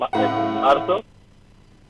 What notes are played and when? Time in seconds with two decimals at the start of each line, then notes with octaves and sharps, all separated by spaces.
0.13 C#2 A2 F#5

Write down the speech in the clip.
en marzo